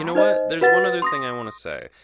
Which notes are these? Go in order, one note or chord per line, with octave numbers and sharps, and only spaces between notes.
D#4 C5 D#5
F#4 B4 F#5 A6
C6 D#6 A#6